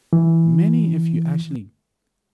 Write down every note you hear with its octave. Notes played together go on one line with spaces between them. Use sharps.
E3